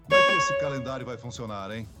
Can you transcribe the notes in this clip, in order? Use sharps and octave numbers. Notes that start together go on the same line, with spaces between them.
C#5